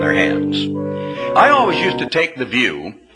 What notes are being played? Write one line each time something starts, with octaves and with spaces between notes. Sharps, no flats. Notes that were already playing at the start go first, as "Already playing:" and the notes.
Already playing: G2 D3 A#4 C5
B4 C#5
C#2 B2 B4 C#5
A#4 C5